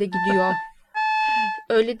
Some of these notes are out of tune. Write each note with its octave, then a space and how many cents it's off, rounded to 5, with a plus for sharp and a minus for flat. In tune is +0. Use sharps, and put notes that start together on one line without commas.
A5 +10
A5 -30